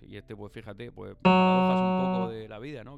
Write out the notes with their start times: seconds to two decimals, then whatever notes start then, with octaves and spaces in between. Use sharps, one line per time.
1.25 F#3